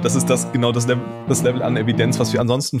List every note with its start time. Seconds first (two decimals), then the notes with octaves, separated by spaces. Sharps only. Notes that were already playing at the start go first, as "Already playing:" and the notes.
Already playing: F3
0.09 A#2
0.71 A#2
1.27 F3
1.32 A#2 E3
1.63 D#3
1.94 A2 E3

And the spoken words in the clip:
das ist das genau das Level, das Level an Evidenz, was wir ansonsten